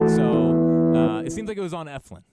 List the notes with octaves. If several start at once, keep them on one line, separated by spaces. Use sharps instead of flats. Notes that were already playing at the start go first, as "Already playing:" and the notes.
Already playing: E3 A3 F#4 A4
E3 B3 E4